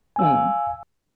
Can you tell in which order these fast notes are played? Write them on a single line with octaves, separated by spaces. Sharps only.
G#5 E6 F5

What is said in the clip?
嗯，